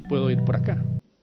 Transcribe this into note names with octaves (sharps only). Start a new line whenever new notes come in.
F#3
B2
E3
D#3
G2